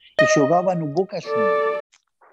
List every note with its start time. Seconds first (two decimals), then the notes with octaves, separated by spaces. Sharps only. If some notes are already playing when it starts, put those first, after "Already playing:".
0.19 D#5
1.27 A4 D5